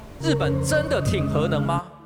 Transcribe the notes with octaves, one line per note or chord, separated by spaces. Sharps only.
C#3 A#4
C#5
F2 C5
F2 C#5
C#3 D#5
G#3
F5
C#3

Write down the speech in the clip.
日本真的挺核能吗？